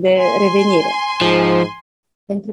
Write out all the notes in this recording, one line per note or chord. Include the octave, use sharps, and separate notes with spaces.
G#5 C6
G#2 F3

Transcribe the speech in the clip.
de revenire. Pentru